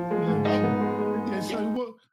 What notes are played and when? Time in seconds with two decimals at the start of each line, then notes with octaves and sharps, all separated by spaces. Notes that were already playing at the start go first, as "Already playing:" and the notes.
Already playing: F3
0.11 G#3
0.27 G#2
0.45 D#4
0.63 B3
0.81 G#3
0.99 G#3
1.16 G#3
1.34 D#4
1.52 D#4